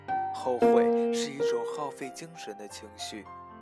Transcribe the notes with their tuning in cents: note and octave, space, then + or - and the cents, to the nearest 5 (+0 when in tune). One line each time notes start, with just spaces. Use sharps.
G5 -40
A#3 +5
A#4 +10